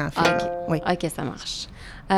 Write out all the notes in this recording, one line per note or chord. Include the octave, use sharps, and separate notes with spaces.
F3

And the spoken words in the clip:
en fait. Ah, OK. Oui. OK, ça marche.